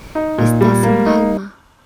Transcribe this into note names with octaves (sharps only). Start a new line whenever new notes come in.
D#4
A#2
G3
A#3
D#4